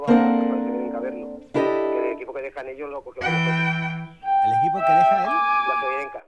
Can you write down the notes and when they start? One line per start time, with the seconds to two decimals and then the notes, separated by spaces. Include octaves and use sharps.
0.07 A#3 C4 D4 A4 A#4 F#5
1.54 D4 E4 G4 A4 C#5 D#5
3.21 E3 G5
4.24 G5
4.77 E5 G5
5.25 G#5 D6